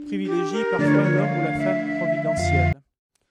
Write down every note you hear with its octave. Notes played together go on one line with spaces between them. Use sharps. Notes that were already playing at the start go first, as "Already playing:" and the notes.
Already playing: D4
G4
A#4
D3 F3 A3 D4 D5
C#5
A#4
C#5
F5
E5
F2 D3 F3 F5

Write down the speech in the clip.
privilégie parfois l'homme ou la femme providentielle,